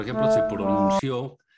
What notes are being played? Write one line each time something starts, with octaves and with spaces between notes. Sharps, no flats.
A3
G3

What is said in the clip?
ejemplo, se pronunció